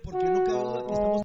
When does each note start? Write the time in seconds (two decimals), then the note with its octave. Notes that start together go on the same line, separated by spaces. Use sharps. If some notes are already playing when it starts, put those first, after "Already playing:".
0.13 F#4
0.52 B2
0.87 G#3